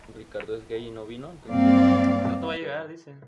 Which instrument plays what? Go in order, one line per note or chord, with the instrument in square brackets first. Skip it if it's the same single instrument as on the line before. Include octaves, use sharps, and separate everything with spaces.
[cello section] G2 F#3 A#3 C4 D5 F5